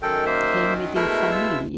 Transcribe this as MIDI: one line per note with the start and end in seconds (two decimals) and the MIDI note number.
0.02 0.91 42
0.02 0.91 51
0.02 0.25 69
0.02 0.25 79
0.26 0.73 58
0.26 0.73 72
0.26 0.73 76
0.96 1.62 47
0.96 1.62 56
0.96 1.31 57
0.96 1.62 64
0.96 1.31 70
1.31 1.58 65
1.31 1.58 88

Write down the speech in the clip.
häng med din familj